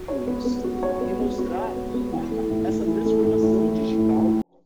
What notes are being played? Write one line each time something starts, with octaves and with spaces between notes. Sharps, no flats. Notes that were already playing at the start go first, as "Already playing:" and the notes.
Already playing: F#4
C#5
B3
B3
F#4
C#5
B3
B3
F#4
C#5
B3
B3
E3
A3
A2
A2
E3
A3
A2
A2
E3
A3
A2
A2